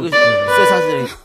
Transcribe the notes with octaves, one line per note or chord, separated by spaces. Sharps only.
D5
B4